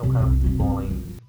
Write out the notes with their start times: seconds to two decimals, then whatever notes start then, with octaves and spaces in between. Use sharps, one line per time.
0.03 C3 C#4
0.19 C2 F2
0.44 C3 F#3
0.60 G1 C4
0.87 E3 F3